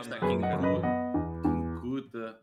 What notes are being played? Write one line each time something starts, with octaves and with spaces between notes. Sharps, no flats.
F#2 G#4 B4
D#5 F#5
F#2
B4 D#5
B3 D#5 F#5
E2
E2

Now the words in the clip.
esta, o King. Ku- King Kuta.